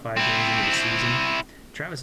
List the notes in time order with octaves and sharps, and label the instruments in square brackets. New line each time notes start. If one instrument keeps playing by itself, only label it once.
[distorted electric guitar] C4 E4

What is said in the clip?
five games into the season. Travis